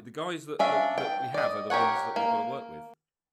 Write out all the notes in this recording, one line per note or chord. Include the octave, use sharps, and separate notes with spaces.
C#4 D4 E5 F5
G5
D5 D#5
G4 A#4 C#5 F#5
A#3